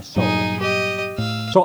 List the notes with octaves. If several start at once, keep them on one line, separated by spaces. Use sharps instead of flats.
G2 A#2 F#3 D#4 G#4
G4 D#5
A2 F5 E6